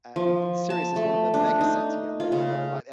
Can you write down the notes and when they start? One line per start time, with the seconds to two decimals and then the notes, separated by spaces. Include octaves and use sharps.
0.16 F3
0.70 A5
0.96 A3
1.34 D4
1.61 D#4
2.20 F4
2.32 C#3